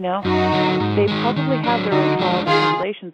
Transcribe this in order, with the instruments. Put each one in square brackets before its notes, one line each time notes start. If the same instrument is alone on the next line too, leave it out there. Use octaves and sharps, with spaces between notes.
[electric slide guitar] F#2 [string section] D#4 F#4
[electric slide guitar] D3 F#3
G#2
D#3 G#3
D#3
F#3 D4
[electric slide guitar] D3 [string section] D#4 F#4
[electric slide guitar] F3 G#3 D4
[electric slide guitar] D#3 [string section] F4 G#4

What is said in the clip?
know, they probably have their own trials and tribulations.